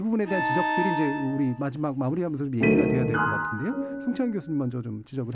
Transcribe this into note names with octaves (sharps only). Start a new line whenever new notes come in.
D#4 A5
D2 D#3 F#3 A3 B6 D#7
G#5 A#5 C6 D#6 F6 F#6
C#4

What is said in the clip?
부분에 대한 지적들이 이제 우리 마지막 마무리하면서 좀 얘기가 돼야 될것 같은데요. 송창 교수님 먼저 좀 지적을